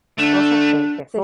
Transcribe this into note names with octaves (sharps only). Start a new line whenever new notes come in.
D3 A3 D4